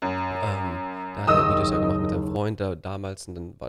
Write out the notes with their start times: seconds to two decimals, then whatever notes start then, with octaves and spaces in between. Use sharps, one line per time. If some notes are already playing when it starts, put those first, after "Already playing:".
0.02 F#2
1.27 F#1 D#2 D#5 D#6 E6